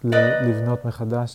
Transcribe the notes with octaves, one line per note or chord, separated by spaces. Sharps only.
A#3 B4 D5 D#5